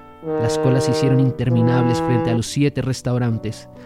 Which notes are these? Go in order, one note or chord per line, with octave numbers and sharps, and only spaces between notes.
D#3
E3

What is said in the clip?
Las colas se hicieron interminables frente a los siete restaurantes,